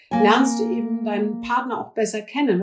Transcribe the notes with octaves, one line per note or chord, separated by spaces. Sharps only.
A#3 G#5